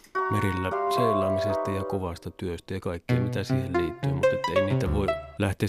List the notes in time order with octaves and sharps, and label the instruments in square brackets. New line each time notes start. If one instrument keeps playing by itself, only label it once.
[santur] F#4 A#5
G3 F5 C6
C5 C#5 E5 B5
D#4 B4
[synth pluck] B2
C3
F4
C#3
C5
B5
C#5
C3
D2
E5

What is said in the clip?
merillä seilaamisesta ja kovasta työstä ja kaikkea, mitä siihen liittyy, mutta ei niitä voi lähteä